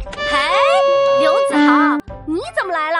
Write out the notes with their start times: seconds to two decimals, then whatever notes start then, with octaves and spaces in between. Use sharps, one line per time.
0.18 D5
0.51 C#5
1.52 D4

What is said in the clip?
嘿，刘子豪，你怎么来了？